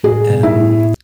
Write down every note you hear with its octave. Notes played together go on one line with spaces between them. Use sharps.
A2 G#4
B2
E4
A2